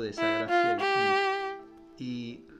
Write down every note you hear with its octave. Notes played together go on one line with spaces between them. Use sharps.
E4
F4
G4